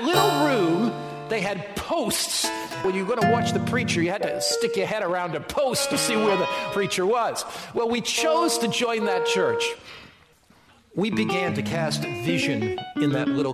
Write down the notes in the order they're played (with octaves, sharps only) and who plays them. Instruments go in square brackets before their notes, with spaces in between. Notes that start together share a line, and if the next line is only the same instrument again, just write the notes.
[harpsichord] D3 F4 A4
[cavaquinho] E4 A4 B4
E4 B4
[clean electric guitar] E2 G2 A#2 [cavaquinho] F4
[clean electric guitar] B4 D5 F#5
A#4
[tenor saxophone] C#4
[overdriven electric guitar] D#3 D#4
[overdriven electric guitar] D#5 [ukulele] B5
[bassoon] A#3
A#4
[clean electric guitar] A2
G4
G#2
D2
F4
C4
C#4
F#4
F#5
D4
D3
C#4